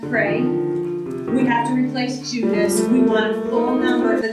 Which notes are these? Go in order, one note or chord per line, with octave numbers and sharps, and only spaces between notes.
D3
D#3
F3
F3
C3
D#3
D3
G3
F3
G3
A3
A#3
A3
A3
A#3
D#4
D#4
F4
C4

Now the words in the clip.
to pray. We have to replace Judas. We want a full number. The